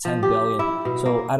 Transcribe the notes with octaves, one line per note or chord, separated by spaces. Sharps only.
F3
G4
E4
B2
A#3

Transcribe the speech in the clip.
10 billion. So out